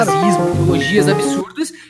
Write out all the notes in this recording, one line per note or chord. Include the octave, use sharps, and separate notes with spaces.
G4
F4
F3
G1
C#3
A#6
D3
G#4
C#4